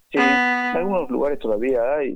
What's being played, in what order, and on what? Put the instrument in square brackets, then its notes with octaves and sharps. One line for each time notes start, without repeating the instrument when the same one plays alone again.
[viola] B3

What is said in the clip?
sí. En algunos lugares todavía hay,